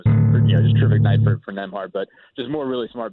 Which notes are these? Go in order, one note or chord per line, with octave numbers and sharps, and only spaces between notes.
A2 D3 D#3